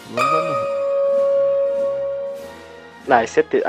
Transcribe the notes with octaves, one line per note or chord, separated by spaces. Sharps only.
C#5 D#5 D6 D#6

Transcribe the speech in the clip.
O Lando vai morrer. Não, é certeza.